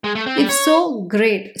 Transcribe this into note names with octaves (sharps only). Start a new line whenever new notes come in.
G#3
A3
C4
G3
C#5